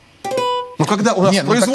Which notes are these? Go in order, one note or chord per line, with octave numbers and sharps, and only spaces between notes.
G4
C5
B4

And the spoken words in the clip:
Но когда у нас Нет, производство...